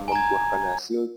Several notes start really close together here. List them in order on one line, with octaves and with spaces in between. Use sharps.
G#5 A#5 G#6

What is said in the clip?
membuahkan hasil